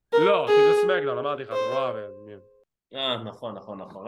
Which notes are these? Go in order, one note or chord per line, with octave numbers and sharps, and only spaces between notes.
A#4
G#4
C5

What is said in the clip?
לא, כי זה SmackDown, אמרתי לך, זה Raw... אה, נכון, נכון, נכון.